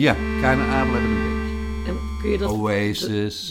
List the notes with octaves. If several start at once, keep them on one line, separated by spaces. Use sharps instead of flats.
C#2 A3 G4